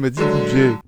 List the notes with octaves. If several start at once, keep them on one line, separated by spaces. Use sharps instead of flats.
D3 F#3 G#3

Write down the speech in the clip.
m'a dit le budget.